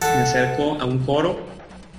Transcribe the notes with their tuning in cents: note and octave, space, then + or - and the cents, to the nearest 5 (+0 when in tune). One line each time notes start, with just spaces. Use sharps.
A4 +0 F#5 +0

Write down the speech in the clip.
Me acerco a un coro.